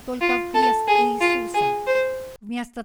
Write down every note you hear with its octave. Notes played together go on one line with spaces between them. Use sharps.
F4
A4
G#4
F4
G#4
C5